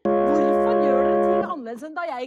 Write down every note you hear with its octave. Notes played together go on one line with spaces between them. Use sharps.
G#3 F4 C#5